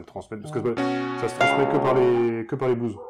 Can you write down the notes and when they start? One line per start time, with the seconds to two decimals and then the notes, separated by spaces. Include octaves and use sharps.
0.77 B2 C#4 F#4
1.41 C#2 F5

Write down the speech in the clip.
le transmette. Parce que bah, ça se transmet que par les que par les bouses.